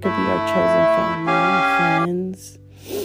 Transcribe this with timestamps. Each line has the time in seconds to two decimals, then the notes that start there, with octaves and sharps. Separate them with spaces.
0.04 A3 E4 E5
1.27 C#4 G4 F5 G#5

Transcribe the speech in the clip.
could be our chosen family, our friends.